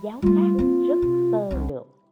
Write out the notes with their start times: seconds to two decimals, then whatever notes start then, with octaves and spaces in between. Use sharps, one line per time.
0.22 G3 A3 F4
0.59 A#3 C4
1.02 C3
1.51 C2 D4